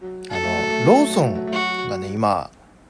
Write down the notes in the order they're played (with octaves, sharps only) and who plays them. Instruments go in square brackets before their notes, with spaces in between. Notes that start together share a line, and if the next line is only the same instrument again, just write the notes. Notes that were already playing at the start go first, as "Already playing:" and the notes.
Already playing: [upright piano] F#3
[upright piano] F#3 [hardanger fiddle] A4
[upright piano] A3
F#3
A3
F#3
A3
F#3
A3
F#3
A3
[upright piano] F#3 [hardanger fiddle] F#4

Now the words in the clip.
あの、ローソンがね、今、